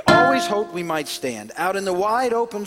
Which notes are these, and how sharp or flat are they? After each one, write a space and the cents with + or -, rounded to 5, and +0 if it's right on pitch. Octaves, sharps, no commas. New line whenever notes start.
F4 -15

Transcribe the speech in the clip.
always hoped we might stand, out in the wide open